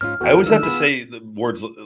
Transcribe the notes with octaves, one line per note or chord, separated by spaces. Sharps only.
G#2 C#4 F4 F6
E2 A2 F3 B3 F#4 G5
D#3 E3 G#3 D4 F4 E6
B3 G#4 B5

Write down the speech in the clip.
I always have to say the words